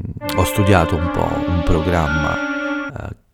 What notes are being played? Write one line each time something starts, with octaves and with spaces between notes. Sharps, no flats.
D4 C5
C#4 D4
F6 F#6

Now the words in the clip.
ho studiato un po' un programma eh,